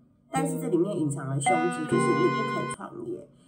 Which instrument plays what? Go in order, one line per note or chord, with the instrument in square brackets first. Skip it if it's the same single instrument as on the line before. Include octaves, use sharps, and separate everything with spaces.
[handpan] E3 D#4 A#4
[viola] B3 [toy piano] F#5
[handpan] C#3 A#3 G4 [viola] B4 C6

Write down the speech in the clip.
但是这里面隐藏了凶机，就是你不可以创业。